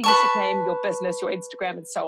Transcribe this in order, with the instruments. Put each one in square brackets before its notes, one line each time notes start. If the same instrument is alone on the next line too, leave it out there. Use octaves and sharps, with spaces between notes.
[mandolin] B4 A5 C#6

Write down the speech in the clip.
you should name your business, your Instagram, and so